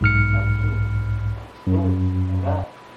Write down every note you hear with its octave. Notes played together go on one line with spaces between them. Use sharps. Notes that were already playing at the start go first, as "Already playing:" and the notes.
B1 G#2 F6 C#7
F#2